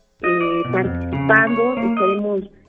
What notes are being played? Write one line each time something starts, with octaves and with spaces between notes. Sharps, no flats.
D#5
D5
B2
F2
C#3
C#5
A#3
D#5